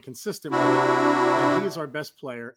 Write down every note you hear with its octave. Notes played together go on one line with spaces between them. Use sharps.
C3 D4 E4 F#4